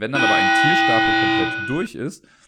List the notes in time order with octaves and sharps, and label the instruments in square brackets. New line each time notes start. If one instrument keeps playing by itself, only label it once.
[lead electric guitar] E4 G5 [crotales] F#6 D#7